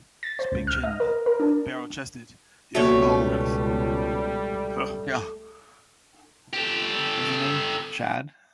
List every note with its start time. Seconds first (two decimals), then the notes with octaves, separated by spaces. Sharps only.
0.23 A6
0.39 C5
0.52 C#2
0.67 F6
0.84 D#5
1.00 A#4
1.26 A#4
1.40 D4
2.75 C#2 B2 G3 A3 A#3 F#4 C#5
6.54 G4 A4